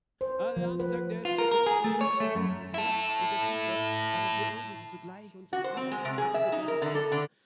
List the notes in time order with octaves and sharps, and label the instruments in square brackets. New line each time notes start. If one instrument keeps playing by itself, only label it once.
[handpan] C5
F3
B4
[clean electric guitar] F4
A#4
A#4
G#4
A3
C#5
A3
F#2
[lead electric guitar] E4 A4
[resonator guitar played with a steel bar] F#4
C5
C4
G#3
C3
G#4
E5
D#4
A#4
D3
A4
D3